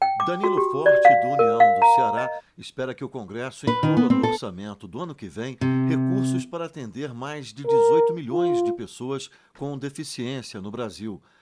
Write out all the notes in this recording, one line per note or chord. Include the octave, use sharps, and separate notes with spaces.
G5
D6
F#4
G4
D5
F5
A#4
F5
A#5
D#5
B4
D#3
B3
C4
A4
C3
A#4
F4